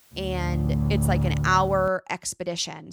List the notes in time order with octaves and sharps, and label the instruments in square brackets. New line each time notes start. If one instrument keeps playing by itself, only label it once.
[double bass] A1 D2